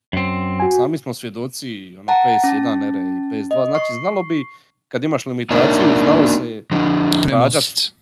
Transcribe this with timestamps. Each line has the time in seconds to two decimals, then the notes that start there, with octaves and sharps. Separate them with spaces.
0.13 F#2 C4
0.60 F#4 G#5
2.08 F#5 A5 A#5
2.44 C#4 A5
3.51 D#5
3.75 C#6 C7
5.51 A#3 D4 D#4 A#4 C#5 E5
6.71 D3 F3